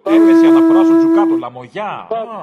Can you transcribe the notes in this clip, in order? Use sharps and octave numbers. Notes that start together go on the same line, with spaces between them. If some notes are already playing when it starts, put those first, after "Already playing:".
E4